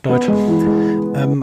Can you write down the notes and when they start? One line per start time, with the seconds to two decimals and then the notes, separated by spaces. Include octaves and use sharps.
0.09 B3
0.28 G#3
0.48 E3
0.66 G#3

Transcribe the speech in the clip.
Deutsch. Ähm,